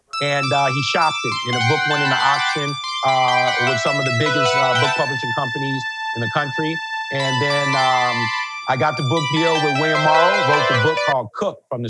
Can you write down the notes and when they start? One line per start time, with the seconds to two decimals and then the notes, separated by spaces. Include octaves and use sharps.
0.13 E6
0.43 D6
1.02 D6
1.32 C6
1.53 F#5
1.61 G5
1.91 A5
2.05 B5
2.20 C6
2.34 D6
2.49 D6
2.68 D6
2.84 C6
2.88 D6
3.08 B5
3.28 G5
3.47 F#5
3.67 E5
3.86 E5
4.06 E5
4.26 B4
4.45 F#5
4.75 G5
4.84 A5
7.20 B5
7.50 D6
7.73 C6
7.78 D6
8.97 D6
9.17 B5
9.37 A5
9.47 A5
9.55 G5
9.75 E5
9.95 C5
10.14 B4
10.34 C5
10.53 D5
10.74 B4
10.97 D5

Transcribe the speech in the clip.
and uh, he shopped it. And a book went into auction uh, with some of the biggest book publishing companies in the country. And then um, I got the book deal with William Morrow, wrote the book called Cook From the